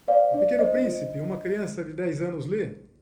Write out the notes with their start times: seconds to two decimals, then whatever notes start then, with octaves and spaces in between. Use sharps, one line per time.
0.08 C5 D5 F5
0.34 D4 D5
0.59 C5 D#5
0.84 F4 D#5